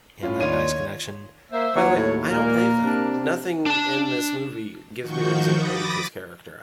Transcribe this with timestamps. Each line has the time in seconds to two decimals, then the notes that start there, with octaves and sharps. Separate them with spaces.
0.23 A2 C#4 F4
0.40 D#2 D4 D#4 F4 C#5 D#7
1.52 A#3 C5 E5
1.76 D#2 F#3 C#5
1.96 A2
2.30 A#2 A#3 A#4
2.84 C3 D4
3.66 D4 A5
5.00 D#3 F3 F#4 C#6 G6
5.53 B5 D6 D#6 A6 A#6